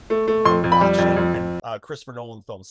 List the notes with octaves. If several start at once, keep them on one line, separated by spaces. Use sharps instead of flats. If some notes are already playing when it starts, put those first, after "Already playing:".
A3
A3
F2 C6
F2
B5
G3
F2
F2
F2